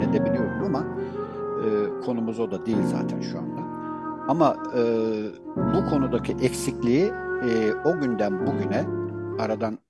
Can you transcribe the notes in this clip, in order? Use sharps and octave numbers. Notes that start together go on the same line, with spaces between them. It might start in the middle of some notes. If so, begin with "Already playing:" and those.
Already playing: F2 C3 D#3 F#3 A#3
C#5
C5
G4
F#4
G4
G#4
A4
G#4
G4
F#4
C3 F3 A#3 D4
D#4
D#4
C#2 B2 F#3 A#3 C#4 E4
F4
F#4
F#4
G#2 F3 A3 D4 G4
F#4
F4
F4
G4